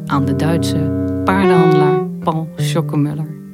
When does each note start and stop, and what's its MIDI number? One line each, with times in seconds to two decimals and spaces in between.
0.09 1.41 42
1.43 2.01 66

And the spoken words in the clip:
aan de Duitse paardenhandelaar Paul Schokkemuller.